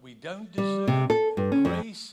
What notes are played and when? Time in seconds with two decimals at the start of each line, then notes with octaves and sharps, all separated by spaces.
0.58 G3
0.88 C3
1.10 A4
1.37 G2
1.52 C#4
1.65 F2